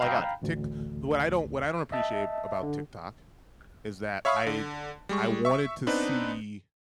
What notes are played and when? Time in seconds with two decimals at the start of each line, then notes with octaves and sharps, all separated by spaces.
0.01 F5 G5 A#5 B5 G6
0.42 A1 D2
1.92 D#5 E5 A5
2.63 D3
4.25 C#5 E5 F5 B5 C#6 D#6
4.47 D3
5.09 G3 G#3 C#6
5.45 E5 C#6
5.87 B3 C4 D4 D#4 B4